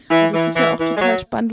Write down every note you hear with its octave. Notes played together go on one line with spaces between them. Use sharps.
E3
E3
E3
E3
G#3
F#3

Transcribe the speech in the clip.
Also das ist ja auch total spannend.